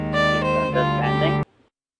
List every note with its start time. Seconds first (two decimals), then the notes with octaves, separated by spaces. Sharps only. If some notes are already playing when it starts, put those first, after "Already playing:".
Already playing: D#2 D#3 G#3
0.14 D5
0.44 C5
0.73 D2 D3 G3 F4
1.04 G4